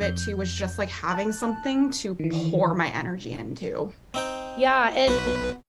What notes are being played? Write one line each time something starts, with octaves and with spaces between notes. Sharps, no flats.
F2 G6
A5 F#6
D#3 E3
C4 D#4 G5
B1 B3 F#4 B4